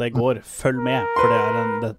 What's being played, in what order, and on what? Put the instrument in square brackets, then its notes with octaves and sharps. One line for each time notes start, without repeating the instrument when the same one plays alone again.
[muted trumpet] A#4
[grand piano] B4 C6